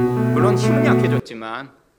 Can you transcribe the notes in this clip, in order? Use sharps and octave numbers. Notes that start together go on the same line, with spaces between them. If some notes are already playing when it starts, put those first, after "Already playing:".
Already playing: B2
A3
B2
A3
B2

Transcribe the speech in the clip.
물론 힘은 약해졌지만